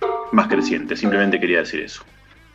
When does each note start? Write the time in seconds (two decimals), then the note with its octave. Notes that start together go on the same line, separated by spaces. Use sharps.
0.02 F#4 G4 A4 F5 A#5 D6
0.50 B3 D4 G4
1.04 B4 F5 D#6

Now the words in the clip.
más creciente. Simplemente quería decir eso.